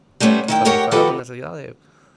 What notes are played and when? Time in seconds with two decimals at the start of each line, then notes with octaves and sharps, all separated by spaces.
0.20 G3 A3 B3 C#4 C5
0.48 D#3 E4 G5
0.65 G#3 G4 A#4 C#5 F#5 G5
0.91 D#3 F3 F#4 G4 A4 B4